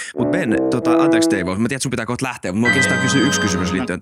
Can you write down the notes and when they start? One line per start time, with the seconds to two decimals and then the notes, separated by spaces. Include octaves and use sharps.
0.15 D2
0.47 C2
0.83 E3
2.65 G2 F#3 G#3 B3 D#6 G6 B6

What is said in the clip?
Mutta Ben, tota, anteeksi Teivo, mä tiedän, että sun pitää kohta lähteä, mutta mua kiinnostaa ei. kysyä yksi kysymys liittyen no.